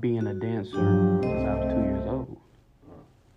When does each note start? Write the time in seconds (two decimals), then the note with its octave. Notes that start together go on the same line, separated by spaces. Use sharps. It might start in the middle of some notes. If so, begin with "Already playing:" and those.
0.21 F#4
0.73 G2 F3 F#3 D4 G4 G5
1.23 C2 A3 C4 C5 D#5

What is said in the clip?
being a dancer since I was two years old.